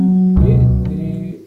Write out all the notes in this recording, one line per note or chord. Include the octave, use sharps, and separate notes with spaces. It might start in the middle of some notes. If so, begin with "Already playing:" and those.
Already playing: F#3
C#2 B2